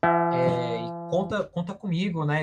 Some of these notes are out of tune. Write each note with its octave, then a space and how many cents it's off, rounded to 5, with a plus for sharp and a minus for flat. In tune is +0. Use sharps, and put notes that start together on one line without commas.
F3 -45 E5 +15 G5 -40